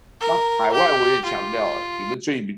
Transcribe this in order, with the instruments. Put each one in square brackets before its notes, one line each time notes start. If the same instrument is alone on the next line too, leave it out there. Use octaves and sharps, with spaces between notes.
[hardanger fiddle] A#4
G4
F4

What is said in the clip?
那海外我也强调，你们最